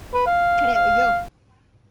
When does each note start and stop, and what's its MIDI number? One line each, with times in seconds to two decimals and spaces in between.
0.14 0.22 71
0.27 0.74 77
0.75 1.21 77